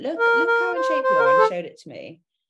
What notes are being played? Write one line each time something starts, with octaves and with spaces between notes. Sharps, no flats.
A#4
A#4
C5
C5
A#4
C5
A4